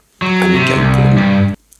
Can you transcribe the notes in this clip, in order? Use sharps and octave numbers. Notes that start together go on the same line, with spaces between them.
F#3
C3
C2
G2